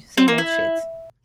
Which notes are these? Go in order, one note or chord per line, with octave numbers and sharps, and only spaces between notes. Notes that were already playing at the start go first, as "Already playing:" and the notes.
C4
A#3
E4